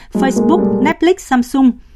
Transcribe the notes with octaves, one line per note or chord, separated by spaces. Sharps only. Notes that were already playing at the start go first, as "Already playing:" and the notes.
F#3 G#3
G#3 A#3
G3 A3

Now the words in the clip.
Facebook, Netflix, Samsung,